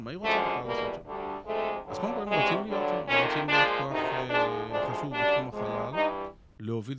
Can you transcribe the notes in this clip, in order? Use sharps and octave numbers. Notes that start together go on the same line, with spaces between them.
F#2 D3 F3 G#3 A3
E2 B2 G3 A#3
D2 D3 G3
D2 C3 F3 G#3 A3
G2 D3 F#3
D2 C3 E3 G3 G#3
G2 D3 F#3
F2 C3 D#3 C#4
A#2 F3 G#3 D4
D2 C3 D#3 D#4
G#2 F3 G#3 D4
D2 C3 F3 G#3 D4
F#2 D3 G3 D4
E2 C3 F3 G#3
G2 E3 G3 D#4